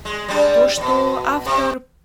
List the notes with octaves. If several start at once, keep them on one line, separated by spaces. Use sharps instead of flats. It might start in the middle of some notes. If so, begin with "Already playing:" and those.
G#3
G3 G#3 D4
F2 B2
C3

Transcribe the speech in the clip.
То, что автор